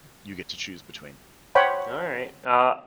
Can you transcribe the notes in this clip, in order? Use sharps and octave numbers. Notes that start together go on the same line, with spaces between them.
C5 C#5 F#5 G5 B5